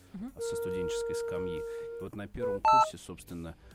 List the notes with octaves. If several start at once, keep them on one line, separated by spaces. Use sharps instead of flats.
A#4
B4
D#5 A5 E6